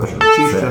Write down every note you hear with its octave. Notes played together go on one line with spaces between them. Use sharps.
A4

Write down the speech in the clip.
prenočišče.